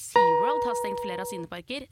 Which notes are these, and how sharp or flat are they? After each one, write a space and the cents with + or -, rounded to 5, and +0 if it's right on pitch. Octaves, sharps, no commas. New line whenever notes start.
B4 -25 A#5 +15